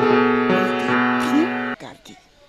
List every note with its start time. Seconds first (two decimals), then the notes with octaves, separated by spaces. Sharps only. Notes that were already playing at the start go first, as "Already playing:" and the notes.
Already playing: B2 G#4 A4
0.10 B2
0.49 F#3
0.88 B2